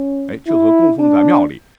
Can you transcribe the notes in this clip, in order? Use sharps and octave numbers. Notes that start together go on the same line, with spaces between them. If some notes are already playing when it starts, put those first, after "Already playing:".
Already playing: C#4
E4
D4